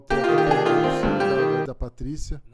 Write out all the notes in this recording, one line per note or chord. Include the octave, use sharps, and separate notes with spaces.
A#3 G4
F4
D#3
G4
D4 G#4
D#3 F4
C4
G2
G3 G4
D#3